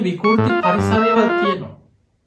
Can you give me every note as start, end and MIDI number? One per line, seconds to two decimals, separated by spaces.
0.24 0.34 85
0.38 0.48 45
0.49 0.60 65
0.63 0.75 75
0.78 0.96 43
0.98 1.14 76
1.16 1.28 58
1.29 1.44 65
1.45 1.53 73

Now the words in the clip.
විකෘති පරිසරයවල් තියෙනවා.